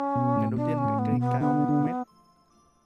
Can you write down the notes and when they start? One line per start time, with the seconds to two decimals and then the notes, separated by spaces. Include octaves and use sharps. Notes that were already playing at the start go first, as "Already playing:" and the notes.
Already playing: C#4
0.16 B2
0.36 A2
0.57 B2 D4
0.78 C#4
0.84 A2
0.99 B3
1.12 B2
1.20 B3
1.40 D3 B3
1.69 D3